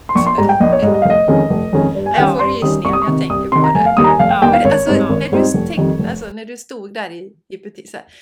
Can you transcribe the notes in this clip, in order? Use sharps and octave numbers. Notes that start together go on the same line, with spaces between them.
C6
A#1 C#6
C6
G#2 G3 A#5
G5
A#1 D#5
C#5
G#2 G3 D#5
D#5
F5
F1 D#5
F2 D#3 G#3 C#4
F1
F2 D#3 G#3 C#4
G2
G#5
D#3 G3 C#4 G5
G2 C6
D#3 G3 C#4 D#6
C2 C#6
D#6
C#6
C3 D#3
C2 D#6
C3 D#3 C6
A#5
F1 G#5
F5
D#2 D#3 G3 D#6
A#5
G#5
F1 F5
G5
D#2 D#3 G3 G5
F5
G#1 C#5
G#2 G3 C4 D#4
G#1
G#2 G3 C4 D#4
F1
F2 D#3 G3
F1